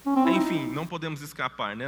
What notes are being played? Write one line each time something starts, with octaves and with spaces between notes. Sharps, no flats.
C#4
C4
E4
D#4